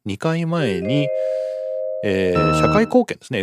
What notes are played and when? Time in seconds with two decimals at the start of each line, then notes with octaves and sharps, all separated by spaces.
0.58 G4
0.82 C5 D#5
2.35 D#2 E6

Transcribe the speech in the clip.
2回前に、えー、社会貢献ですね。